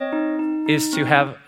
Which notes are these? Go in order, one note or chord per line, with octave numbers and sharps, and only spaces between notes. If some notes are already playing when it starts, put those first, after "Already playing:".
Already playing: C4 C#5 D#5
D#4
D#4
D#4
C4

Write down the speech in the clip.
is to have